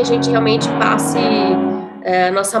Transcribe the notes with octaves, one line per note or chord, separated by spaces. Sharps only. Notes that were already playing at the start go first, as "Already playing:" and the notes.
F#2 C#3
F#2 D#3 A#3 C#4
G#2 F#3 C#4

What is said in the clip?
a gente realmente passe é, a nossa